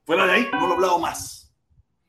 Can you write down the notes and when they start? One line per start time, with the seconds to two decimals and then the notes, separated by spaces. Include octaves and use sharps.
0.20 G4 C#5
0.53 C#4 B4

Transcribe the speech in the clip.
Fuera de ahí, no lo ha hablado más.